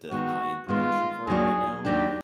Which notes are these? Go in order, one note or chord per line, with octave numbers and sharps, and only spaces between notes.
D#3 G#3 B3 F#4
D#3 G#3 B3 F4
D#2 D#3 F#3 A#3 D4 G#4
D#2 D#3 F#3 A#3 D4 G4